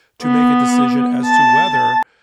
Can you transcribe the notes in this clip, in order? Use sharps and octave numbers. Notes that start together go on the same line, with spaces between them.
B3
A5